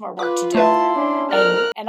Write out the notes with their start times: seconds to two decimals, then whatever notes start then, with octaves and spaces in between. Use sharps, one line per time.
0.19 F4 B4 D6 F#6
0.55 A3 E4 B4 E5 A5 C6
0.95 C#4 D4
1.31 F2 A#4 D5 F6 F#6